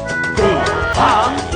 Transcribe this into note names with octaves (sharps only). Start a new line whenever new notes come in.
B4
G#4
F#4
G#4
A#4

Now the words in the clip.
ご飯